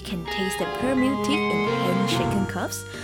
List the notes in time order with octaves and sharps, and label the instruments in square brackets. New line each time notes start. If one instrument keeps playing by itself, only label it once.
[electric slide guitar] G#4 [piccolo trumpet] A#5
[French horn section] D2 [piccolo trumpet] F4
[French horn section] G#3 [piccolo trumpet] C6 [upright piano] B6
[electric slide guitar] F#5 [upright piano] D#7
[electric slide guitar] C3 A4 [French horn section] A#3 [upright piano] C4 A#4
[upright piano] E2 B2 E3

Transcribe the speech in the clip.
can taste the pearl tea in hand-shaken cups,